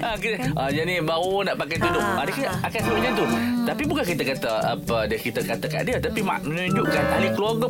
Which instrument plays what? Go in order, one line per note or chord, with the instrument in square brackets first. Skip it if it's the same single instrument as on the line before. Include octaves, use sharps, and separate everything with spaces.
[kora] F4
[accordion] E3 D#4 F4 D5 G5 D#6
[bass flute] G3 [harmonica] E6
[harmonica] C4 D5 [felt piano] D#4 F#6 [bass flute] C#5
[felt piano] A2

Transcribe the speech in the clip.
ha, kita, Kan? dia ni baru nak pakai tudung. Ah, Ha, dia kena- ah. akan sebut macam tu. Tapi bukan kita kata apa dia kita kata kat dia tapi mak menunjukkan ahli keluarga